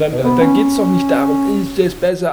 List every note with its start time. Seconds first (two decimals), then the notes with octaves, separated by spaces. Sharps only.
0.24 B3
0.41 C#4